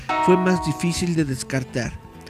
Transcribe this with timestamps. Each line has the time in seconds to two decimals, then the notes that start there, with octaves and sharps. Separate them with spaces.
0.09 D#4 F#4 E5 A#5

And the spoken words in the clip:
fue más difícil de descartar.